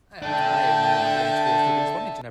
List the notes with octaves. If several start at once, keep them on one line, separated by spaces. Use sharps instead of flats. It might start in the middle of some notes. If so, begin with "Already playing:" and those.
D4 A4 E5 G5 A5